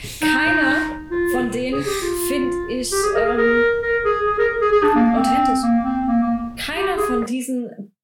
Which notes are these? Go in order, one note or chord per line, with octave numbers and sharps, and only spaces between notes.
D#4
F4
G#4
G4
F4
G4
G#4
A#4
G#4
A#4
A#4
G#4
G#4
A#4
G#4
G#4
D4
A#3
A#3
C4
A#3
C4
A#3
A#3
G4
G#4